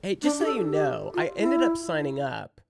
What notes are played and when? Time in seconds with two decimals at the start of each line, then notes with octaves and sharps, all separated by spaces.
0.23 D4
0.40 G4
0.45 A4
0.68 G4
1.14 F4
1.37 E4